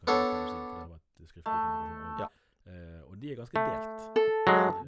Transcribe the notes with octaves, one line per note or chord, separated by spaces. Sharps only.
B3 D4 A4 C#5
A3
A3
A4
F#3 G#3